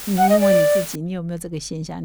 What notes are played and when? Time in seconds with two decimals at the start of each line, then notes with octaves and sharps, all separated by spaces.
0.18 F#5
0.29 D#5
0.41 D5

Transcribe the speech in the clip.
你问问你自己，你有没有这个现象？